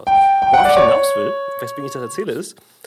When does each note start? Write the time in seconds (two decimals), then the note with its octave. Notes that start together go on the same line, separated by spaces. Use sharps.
0.07 G5
0.42 G5
0.54 F#5
0.65 D5
0.77 C#5